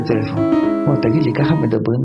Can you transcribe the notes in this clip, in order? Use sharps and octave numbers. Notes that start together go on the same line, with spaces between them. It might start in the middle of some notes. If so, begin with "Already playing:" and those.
Already playing: D#3
C#4
C#4 E4
D#4
G#3 E4
D#4
C#3
C#3 D#4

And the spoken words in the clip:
הטלפון. הוא אומר, תגיד לי, ככה מדברים